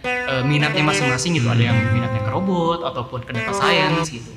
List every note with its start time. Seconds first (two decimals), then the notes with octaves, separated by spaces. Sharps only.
0.04 B3
0.60 A3
0.74 F#3
0.87 G3
1.01 B3
1.70 C4
3.34 A3
3.48 G3
3.62 G3
3.75 F#3
3.89 E3